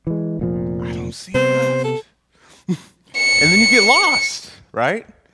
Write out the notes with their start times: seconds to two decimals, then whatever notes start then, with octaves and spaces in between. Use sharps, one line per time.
0.07 E3 G#3
0.39 F1 A#2 F3
1.34 C3 B3 C5
1.84 A4
3.18 C#7